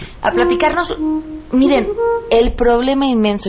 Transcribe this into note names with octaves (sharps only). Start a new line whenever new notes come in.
F4
D#4
F4
G4
G#4
A#4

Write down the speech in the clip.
A platicarnos. Miren, el problema inmenso.